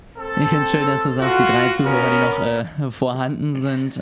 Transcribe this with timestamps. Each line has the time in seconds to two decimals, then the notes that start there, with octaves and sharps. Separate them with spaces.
0.17 C4 A4
1.21 F4 F#4
1.86 B3 C#4 A#4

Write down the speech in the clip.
Ich finde es schön, dass du sagst, die drei Zuhörer, die noch äh, vorhanden sind.